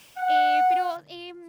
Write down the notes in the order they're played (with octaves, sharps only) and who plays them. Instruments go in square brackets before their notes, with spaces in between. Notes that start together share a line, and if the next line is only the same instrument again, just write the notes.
[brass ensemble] F#5